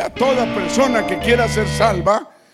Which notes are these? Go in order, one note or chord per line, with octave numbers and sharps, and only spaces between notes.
A#3 D4 G#4
G#2 F5
D2 B4 D5 E5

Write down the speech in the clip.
a toda persona que quiera ser salva